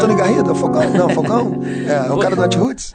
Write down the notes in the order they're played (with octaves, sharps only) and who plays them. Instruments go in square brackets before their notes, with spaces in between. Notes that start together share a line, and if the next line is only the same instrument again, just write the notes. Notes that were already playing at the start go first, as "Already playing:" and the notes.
Already playing: [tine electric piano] C#3 F#3 F#4 G#4
F4
C#4
B3
A#2 F#3 A#3